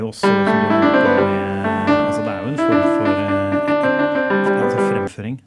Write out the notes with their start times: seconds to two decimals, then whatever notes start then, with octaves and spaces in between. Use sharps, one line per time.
0.23 G3
0.47 A3
0.70 E4
0.82 D4
0.94 C4
1.05 B3
1.17 G3
1.64 A3
1.87 D4
2.58 E4
2.72 D4
2.82 E4
3.05 D4
3.28 D4
3.52 D4
3.68 D4
3.83 C4
3.99 D4
4.15 C4
4.30 G3
4.46 G3
4.62 B3
4.78 G3